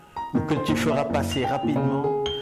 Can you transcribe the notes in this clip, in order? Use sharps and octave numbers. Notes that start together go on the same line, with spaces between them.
A#5
D#3
C5
A#1
E5
F#1
F7
G5
A#2
C#3
G#4
G7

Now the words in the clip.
ou que tu feras passer rapidement